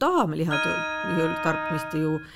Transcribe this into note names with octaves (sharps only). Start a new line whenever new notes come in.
D#4 F6 G#6 D#7